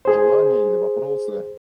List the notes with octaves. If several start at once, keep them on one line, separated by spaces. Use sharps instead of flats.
G#4 C5